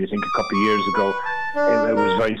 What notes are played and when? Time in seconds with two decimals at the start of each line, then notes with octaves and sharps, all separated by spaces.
0.17 D#6
0.32 D6
0.53 C#6
0.94 B4
1.25 A5
1.56 D4
1.96 A#4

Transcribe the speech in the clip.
you think a couple of years ago, it, it, was very